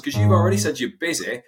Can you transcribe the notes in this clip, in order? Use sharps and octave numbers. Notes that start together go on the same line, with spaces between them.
G#2